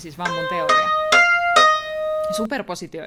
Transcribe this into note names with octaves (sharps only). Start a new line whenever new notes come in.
C5
D#5
F5
D#5